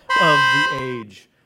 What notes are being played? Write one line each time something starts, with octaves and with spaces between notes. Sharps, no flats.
C5 B5 C6